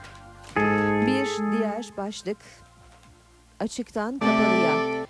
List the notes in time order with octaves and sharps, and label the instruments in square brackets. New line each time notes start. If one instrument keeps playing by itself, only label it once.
[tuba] G#2 [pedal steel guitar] G#4 A4
[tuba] G#3
[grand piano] C3 [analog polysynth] A3 [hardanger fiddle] A4 E5 [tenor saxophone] D5